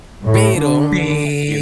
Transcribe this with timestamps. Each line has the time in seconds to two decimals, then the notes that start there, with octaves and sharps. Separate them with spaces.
0.24 A2
0.57 D3